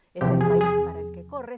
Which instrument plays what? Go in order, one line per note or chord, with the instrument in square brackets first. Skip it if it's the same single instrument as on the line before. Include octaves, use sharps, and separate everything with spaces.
[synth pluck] E2 C3 F3 C4 G4
G#4
G#4